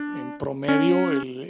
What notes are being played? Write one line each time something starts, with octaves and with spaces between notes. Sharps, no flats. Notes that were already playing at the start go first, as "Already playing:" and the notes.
Already playing: D4
C#4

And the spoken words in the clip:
en promedio, el,